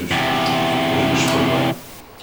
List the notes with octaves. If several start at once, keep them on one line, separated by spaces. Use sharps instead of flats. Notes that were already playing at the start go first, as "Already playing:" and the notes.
E2 C3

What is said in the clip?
justo para nos perdoar